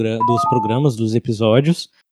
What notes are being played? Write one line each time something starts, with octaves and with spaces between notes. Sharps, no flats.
B5
F5
D#6
A5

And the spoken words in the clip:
dos programas, dos episódios.